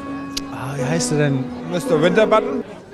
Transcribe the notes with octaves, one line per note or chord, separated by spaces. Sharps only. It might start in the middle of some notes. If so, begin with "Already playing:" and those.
Already playing: C#4
B3
C#4
B3
A#3
G#3
B3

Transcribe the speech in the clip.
Ah, wie heißt er denn? Mr. Winterbutton?